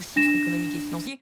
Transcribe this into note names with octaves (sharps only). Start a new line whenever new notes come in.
D4 A#6 E7